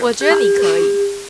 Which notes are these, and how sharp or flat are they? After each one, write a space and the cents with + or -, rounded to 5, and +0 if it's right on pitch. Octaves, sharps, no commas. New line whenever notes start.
G4 +40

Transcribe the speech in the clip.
我觉得你可以。